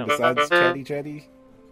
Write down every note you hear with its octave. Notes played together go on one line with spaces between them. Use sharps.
D3
E3
D3
F3